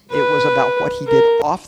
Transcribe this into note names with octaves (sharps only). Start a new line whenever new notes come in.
B4
A#4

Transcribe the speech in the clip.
it was about what he did off